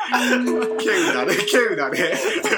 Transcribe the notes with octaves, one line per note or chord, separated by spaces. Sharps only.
B3
A4
G#4
E5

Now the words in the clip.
ケウナでケウナで